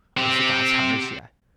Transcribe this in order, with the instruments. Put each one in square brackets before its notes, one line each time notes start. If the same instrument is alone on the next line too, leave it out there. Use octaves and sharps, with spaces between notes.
[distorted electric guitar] C4 G4